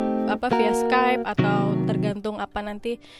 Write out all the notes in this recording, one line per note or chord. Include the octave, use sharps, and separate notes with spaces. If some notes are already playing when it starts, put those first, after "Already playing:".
Already playing: A3 C4 D#4 G4
A#3 F#4 A#4
C3 D#3 F#3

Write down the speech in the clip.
apa via Skype atau tergantung apa nanti.